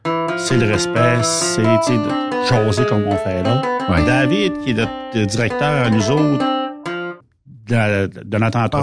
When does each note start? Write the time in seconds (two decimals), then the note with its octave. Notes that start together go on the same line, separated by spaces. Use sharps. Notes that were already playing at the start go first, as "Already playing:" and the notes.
0.05 E3
0.28 F3
0.50 F3
0.73 F3
0.96 E3
1.19 E3
1.41 F3
1.64 E4
1.87 D4
2.09 C4
2.32 B3
2.55 G#3
2.77 G#3
3.11 A3
3.45 C4
3.63 B3
3.80 C4
3.97 D4
4.82 C4
5.50 B3
5.84 C4
5.92 B3
6.00 A3
6.08 B3
6.17 D4
6.40 C4
6.86 F3